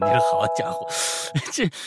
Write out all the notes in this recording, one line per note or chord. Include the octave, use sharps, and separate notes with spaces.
B4 E5 G#5 E6